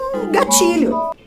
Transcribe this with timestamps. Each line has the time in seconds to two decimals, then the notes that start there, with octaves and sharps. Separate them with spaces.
0.13 G3 G#3 D#4 F4 A4
0.46 G#3 A#3 C#5 G#5 B5 C#6
0.67 A3 A#3
0.91 D5 E5 B5 D#6